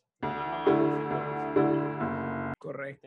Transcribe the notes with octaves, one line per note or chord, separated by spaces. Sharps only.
D2
D3 A3 E4
D2
D3 A3 E4
F#1